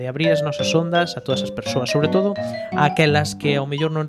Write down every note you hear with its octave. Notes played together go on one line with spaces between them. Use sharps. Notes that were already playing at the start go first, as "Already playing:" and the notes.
F2 D5
D3 G3 C5
F2 B4
D3 G3 C5
A#2 C#5
D#5
F#3 B3 D4
D#5
A#2 D#5
E5
F#3 B3 D4 F#5
G5
G2
D#3 G#3 B3 D4
B5